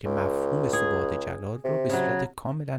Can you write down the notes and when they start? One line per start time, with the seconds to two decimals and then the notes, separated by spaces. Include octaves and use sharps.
0.06 C#2
0.73 G#4
1.64 C3
1.90 C#3 F#3